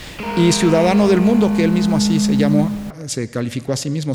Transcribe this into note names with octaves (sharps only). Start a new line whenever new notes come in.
G#3 A#4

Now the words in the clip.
Y ciudadano del mundo, que él mismo así se llamó, se calificó a sí mismo,